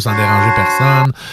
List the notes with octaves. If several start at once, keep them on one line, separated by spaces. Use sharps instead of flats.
D4 F#4 C5 C#5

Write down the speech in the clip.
sans déranger personne.